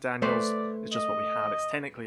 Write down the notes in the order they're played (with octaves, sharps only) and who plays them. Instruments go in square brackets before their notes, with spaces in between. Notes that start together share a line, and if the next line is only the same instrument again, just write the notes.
[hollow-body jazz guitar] A3 B4 C5 [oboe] D5
[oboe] D#5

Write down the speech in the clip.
Daniels. It's just what we have. It's technically